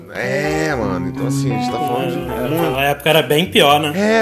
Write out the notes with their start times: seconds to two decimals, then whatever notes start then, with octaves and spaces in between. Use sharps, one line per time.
0.23 G3
0.44 G4
0.82 C3
1.17 C#3
1.50 B3
1.68 F#4
1.99 F3
2.29 A4
2.59 G4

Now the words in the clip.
É, mano. Então assim, a gente tá falando de. É, muito... Naquela época era bem pior, né?